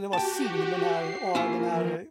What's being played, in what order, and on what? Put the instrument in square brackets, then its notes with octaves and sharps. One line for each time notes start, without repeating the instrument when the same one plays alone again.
[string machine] F#4 G4 [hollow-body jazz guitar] G5 A5
[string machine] C7
[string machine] A#3 [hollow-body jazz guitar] C#4 E4 F4
[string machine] F3 A#4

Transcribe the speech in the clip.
det var Sing, den här, den här